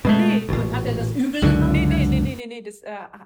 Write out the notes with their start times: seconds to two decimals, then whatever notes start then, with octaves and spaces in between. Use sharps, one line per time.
0.05 B2 G#3 A3
0.49 A1 A#2
1.42 C#2 F#2 D3